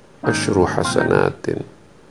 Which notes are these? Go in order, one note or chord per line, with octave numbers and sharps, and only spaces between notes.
G#2 D#3 A#3 C#4 D#4
C2 A#2 F3 C4 F4
D#4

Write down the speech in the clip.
عشر حسنات